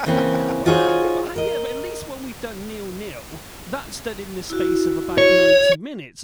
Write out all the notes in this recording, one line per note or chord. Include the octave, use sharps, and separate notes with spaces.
C#3 E3 A#3 C4 C#4
D#4 F4 F#4 G#4 C5 C#5
A#4 D#5
E4 F#4
C#5